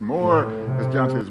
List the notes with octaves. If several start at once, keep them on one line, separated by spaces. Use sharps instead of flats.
A2
C3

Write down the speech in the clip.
more, as John says,